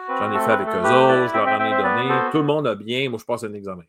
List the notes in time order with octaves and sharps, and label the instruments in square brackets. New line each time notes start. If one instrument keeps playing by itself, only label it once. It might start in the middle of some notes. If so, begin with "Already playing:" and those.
Already playing: [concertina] F#4
C4 B4
A3 A4
B4
A3
A4
G4 B4
E4 B4 D5
C4 E5 G5
E5 G5
C4 E5 G5
C5 E5
B3 B4 D5
F#4 A4 C5
B3